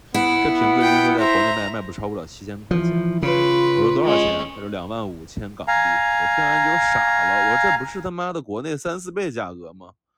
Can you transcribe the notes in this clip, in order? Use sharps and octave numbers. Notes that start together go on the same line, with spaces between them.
B3 E4 F#5
B3
G5
C5 E5 A#5
E3 F3
C#3 F4 B4
G#3 C#4
F5 G#5 A#5